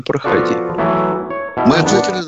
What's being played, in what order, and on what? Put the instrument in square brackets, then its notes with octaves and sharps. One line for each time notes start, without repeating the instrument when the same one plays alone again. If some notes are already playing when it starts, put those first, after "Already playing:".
[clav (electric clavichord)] F3 B3 F4 F#4 A4 D5
E3 F#3 A3 B3 E4
C#5
B2 E4
D#3
B3 D4 F#5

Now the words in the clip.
проходи. Мы а ответили вот